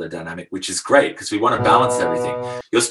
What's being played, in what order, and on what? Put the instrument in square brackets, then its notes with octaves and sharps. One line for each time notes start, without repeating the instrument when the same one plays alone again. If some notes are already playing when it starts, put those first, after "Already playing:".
[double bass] B2